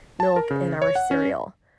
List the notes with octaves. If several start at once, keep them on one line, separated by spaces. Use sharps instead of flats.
A5
A#4
C#3
C#5
F#5
C#4